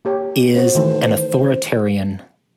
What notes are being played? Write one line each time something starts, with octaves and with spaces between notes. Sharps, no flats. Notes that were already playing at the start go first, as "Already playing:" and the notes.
A#3 G4 C#5
A#3 C4 F#4 C5
D#3 E3 A3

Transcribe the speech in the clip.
is an authoritarian